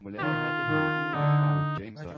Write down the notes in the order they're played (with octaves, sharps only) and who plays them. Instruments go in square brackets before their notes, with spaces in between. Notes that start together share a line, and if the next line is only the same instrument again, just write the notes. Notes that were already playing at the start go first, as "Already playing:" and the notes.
[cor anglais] G4
[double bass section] D#3 [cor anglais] F4
[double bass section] D#3
[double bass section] D3 [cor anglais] D#4